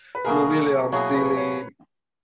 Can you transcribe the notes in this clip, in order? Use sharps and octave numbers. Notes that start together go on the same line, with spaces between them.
B4
B2 F#3 A#3 E4 G#4 A#4
B2 F#3 A#3 E4 G#4 C#5
B4
C#5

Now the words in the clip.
Lou Williams ili